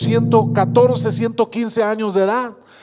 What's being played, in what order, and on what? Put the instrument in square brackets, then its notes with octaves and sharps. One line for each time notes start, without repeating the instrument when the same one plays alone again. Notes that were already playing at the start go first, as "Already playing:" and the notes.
[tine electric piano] A#2 D3 E3 A#3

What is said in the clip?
114, 115 años de edad.